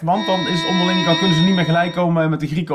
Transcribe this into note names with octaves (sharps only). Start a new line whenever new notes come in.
E4 A#6